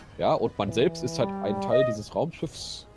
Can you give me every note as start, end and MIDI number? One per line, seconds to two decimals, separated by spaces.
0.68 1.18 52
1.20 1.67 55
1.70 1.90 75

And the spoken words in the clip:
Ja, und man selbst ist halt ein Teil dieses Raumschiffs.